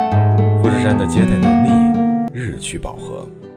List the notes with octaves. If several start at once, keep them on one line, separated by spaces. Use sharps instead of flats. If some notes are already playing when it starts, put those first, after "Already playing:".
Already playing: A3 F#5
G#2
A3
B2
E2
F#3
A#3 F#5
A#3
A#3